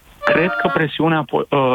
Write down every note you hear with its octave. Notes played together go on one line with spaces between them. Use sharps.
D5
D#4
F5
C#4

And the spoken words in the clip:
cred că presiunea uh,